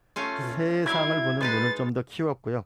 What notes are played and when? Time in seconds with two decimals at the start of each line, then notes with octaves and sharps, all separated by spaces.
0.16 A3 C#4 F4
0.86 F#3 E4 D5 F5 G#6
1.41 G#3 D#4 B4 F5 A6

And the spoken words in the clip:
그래. 세상을 보는 눈을 좀 더 키웠고요.